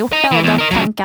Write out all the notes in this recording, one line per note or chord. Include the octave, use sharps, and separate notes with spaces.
D#5 A#5
E3
E2
A#4 D#5
C#2 F#3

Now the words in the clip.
gjort det. Og da tenker